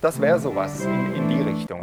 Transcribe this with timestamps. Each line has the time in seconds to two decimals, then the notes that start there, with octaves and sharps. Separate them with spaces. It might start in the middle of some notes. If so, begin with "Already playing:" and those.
0.13 C3 E3 A3
0.46 D3 G3 D4
0.79 C3 G3 E4 C5
1.13 E3 A3 D4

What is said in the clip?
das wäre sowas in, in die Richtung.